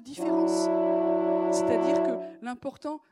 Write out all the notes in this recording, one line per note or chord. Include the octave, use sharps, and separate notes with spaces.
F#3 D4 E4